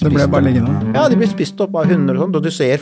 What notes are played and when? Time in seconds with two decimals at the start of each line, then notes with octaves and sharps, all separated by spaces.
0.02 F#2
0.06 F2
0.21 F2
0.37 F#2
0.51 F#2
0.66 G2
0.81 A2
0.95 C3
1.11 F#3
1.25 G3
1.84 F#3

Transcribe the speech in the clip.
Det ble spist bare liggende. Ja, de blir spist opp av hunder og sånn. og du ser